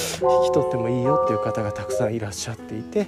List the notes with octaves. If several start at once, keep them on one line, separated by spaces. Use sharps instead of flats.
F#4 C5 F#5 A5 C6
C5 F#5 A#5 D6
G4 C5 D#5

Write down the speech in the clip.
引き取ってもいいよっていう方がたくさんいらっしゃっていて